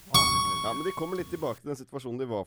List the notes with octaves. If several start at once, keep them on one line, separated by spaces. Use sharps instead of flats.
C#6